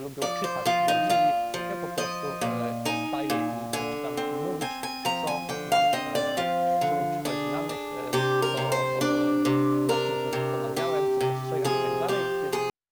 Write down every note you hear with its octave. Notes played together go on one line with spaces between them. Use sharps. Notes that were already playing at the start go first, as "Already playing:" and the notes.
F3 D5
C5
F3 F4
D#4
A#2 F4
F3
F3 D#5
A#2
D#4 G#5
A#2
D3 G#5
C4
C4 G#5
G#5
F3 A#5
G#5
D3 G5
F5
C4 D#5
D5
F3 F4
D3
D4 G#4
D4
C3 G4
A#4
C3
C5
D4 D5
C3
D4 A#4
C3
C3 G4
C3
F3 G#4
F3 G4
C3 G#4